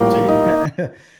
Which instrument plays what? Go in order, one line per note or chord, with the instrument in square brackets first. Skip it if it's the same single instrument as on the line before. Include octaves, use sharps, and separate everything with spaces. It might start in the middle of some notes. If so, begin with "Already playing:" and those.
Already playing: [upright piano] A#1 A2 G3 [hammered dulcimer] A#3
[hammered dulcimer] D#4